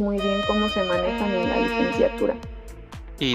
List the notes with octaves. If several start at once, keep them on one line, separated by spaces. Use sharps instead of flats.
D#5
A#3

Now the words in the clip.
muy bien cómo se manejan en la licenciatura. Y